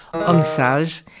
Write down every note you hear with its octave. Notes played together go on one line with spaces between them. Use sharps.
E3
G#3
C3
D#3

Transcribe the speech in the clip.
homme sage,